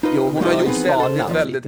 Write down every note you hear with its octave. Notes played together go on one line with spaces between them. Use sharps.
D#4 F4 B4 D#5
G3 A3 D#4 F4 G4 D#5
B3 C4 D#4 G#4 B4
A4 C5
E2 F3